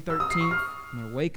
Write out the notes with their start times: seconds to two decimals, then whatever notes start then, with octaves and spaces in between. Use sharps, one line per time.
0.10 E6
0.20 D#6
0.30 C7
0.41 C#6
0.51 F6